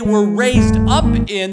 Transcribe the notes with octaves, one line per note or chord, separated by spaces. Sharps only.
G#3
D#1 G2 G3 A3
G#1 G#2 A#3